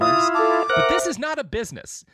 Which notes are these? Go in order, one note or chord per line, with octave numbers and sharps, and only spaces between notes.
E4 F4 D#6
A4 A5 D6
A#4 C5 E5 F#5